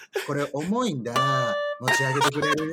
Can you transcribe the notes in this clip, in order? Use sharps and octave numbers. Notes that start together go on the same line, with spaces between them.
D5
A#5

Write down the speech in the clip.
これ重いんだ。持ち上げてくれる？